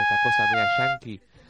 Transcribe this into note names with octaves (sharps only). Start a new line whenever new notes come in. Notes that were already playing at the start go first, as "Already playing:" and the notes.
Already playing: G#5
F5